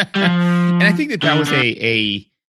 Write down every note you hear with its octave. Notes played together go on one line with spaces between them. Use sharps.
G3
F3
D3
D3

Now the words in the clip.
And I think that that was a a